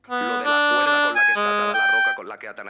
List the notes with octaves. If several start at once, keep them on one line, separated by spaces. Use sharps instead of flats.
B3
D4
D4
G#5
G#3
G5